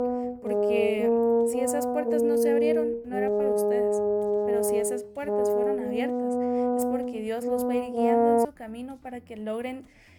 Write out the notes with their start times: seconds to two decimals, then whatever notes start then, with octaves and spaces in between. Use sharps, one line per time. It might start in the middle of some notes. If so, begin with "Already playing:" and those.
Already playing: B3
0.45 G#3
0.99 A#3
1.52 B3
2.05 A#3
3.12 G#3
5.26 G#3
5.79 B3
7.39 B3
7.94 A#3